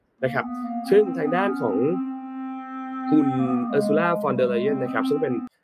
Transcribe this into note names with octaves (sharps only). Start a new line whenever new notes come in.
A#3
B3
A#3
C4
C4
C4
B3
C#4
C4
C4
A#3
B3
A#3
G#3
G#3
G3
A3
G#3
C4
B3
C4
B3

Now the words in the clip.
นะครับซึ่งทางด้านของคุณเออร์ซูล่าฟอนเดอร์เลเยนนะครับ ซึ่งเป็น